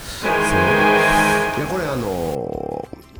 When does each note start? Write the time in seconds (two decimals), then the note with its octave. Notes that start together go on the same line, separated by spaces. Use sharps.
0.22 D#3 E3 G#3 C5 G5 G#5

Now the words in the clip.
すごい。いや、これあの、